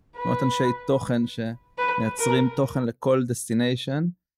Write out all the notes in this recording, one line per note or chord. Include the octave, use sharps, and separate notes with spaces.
B4
B4
A#4